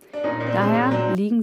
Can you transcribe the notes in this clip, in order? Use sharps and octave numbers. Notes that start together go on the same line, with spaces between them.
D4
A#2 C#4 D#4
A#2
C4 D4
G#3 C4
C#4
A#2
F#3 C4 D4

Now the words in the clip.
Daher liegen